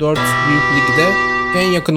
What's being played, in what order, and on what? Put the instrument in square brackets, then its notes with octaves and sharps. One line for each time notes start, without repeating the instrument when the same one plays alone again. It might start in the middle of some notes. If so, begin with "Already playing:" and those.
[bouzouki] B2 E4 [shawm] G4